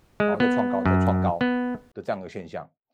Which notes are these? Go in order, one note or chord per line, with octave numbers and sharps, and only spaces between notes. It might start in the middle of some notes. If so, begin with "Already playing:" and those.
G#3
B3
F#2
B3